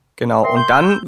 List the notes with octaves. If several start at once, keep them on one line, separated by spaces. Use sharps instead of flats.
A#4 E5 G5 C6
C6 G6
E6